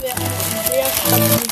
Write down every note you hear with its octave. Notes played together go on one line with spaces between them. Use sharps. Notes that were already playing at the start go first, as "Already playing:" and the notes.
G2 E3 E5
A2 E3 D5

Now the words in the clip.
wäre eine sehr stabile